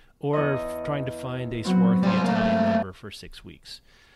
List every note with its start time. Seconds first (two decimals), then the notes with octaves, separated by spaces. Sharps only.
0.33 E2 C#5 D#5
1.64 F#3 B3 C4
2.03 G3 C5
2.24 A3 A#3